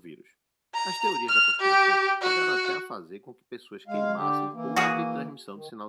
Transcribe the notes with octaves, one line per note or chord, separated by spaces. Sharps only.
A#5
F6
G4
F#4
G#3 F5
D3 G4
E3 A#3
F#4 G#4
D#3